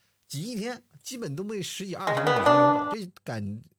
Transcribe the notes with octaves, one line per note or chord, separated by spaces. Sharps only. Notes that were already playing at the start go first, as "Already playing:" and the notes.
G#3
C#3
B3
E3
D4